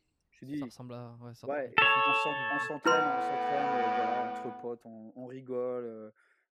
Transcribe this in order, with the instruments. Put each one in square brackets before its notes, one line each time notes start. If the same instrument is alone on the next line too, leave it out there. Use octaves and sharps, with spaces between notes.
[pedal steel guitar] A4 C#5
[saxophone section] A2 B3 [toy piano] E4 B4 C6